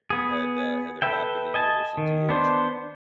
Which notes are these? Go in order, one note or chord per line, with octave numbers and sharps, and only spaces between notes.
B3 G#4
A4 B4 E5 G5
D#5 G#5 A5
D#3
B3 D4 C5